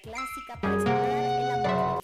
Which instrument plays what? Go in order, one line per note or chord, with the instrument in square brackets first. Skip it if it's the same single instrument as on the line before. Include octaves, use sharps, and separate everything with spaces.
[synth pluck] E6 C7 D7
[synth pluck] F#2 G3 [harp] G#4
[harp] C3 D7 [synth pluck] A#3 [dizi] F#5
[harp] F#1 C#3 C6 [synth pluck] D5 E5